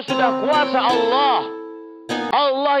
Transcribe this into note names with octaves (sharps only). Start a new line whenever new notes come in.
C4 B4 A#5
C4 C#5 G5 B5
E4 A4 A5
A#3 B3 D#4 G#5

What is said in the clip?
sudah kuasa Allah. Allah